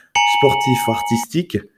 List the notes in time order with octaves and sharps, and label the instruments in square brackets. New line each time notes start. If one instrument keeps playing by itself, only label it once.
[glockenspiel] G#5 A#5 C#7 F#7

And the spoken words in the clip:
sportif, artistique,